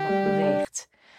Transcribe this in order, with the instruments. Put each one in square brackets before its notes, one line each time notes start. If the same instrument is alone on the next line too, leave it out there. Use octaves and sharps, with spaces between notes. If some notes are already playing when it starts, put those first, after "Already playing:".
Already playing: [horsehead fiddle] G4
[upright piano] G3
G3
D4